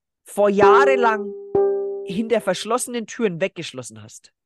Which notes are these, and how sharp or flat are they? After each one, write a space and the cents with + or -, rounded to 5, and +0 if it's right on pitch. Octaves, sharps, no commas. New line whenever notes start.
G4 +35
G4 +20